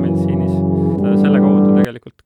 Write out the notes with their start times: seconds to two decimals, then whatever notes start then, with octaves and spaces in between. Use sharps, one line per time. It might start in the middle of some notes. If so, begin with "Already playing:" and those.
Already playing: F#2 C#3 E3
0.93 A1 G2 D3 G3 B3